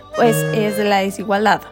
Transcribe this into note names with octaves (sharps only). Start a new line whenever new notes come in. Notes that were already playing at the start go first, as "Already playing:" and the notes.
D#5
D#3 C#5
C5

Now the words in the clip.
pues es la desigualdad.